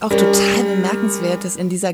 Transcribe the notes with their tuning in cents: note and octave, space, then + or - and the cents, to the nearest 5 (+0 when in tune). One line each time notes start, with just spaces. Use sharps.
G3 +30 C#4 +25 A#4 +0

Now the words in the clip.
auch total bemerkenswert, dass in dieser